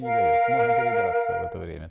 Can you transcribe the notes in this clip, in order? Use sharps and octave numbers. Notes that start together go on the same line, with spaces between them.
A#4 F5